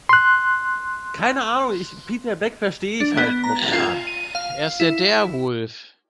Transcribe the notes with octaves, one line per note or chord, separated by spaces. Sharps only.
C6 F#6
D4
B3
A#5
F4
D#7
F5
E4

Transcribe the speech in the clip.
Keine Ahnung, ich, PJ Black verstehe ich halt momentan. Er ist der Derwolf.